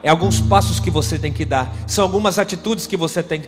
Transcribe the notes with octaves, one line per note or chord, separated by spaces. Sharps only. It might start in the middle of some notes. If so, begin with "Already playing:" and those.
E2 A2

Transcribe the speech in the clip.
É alguns passos que você tem que dar, são algumas atitudes que você tem que